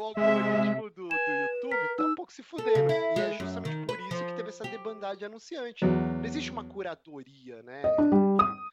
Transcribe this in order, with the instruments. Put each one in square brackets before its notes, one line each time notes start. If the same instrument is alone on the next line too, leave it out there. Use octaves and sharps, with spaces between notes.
[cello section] C3 E5 [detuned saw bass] G#3
[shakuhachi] B4 [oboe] G#5 [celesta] E7
[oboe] A#4 [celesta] B6
[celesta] D#4 [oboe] E6
[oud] A4
C#3
E4
G#3
F#2
D#3
B4
F3
G4
[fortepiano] E2 F#3
[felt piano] D#5
D4
G3
D#6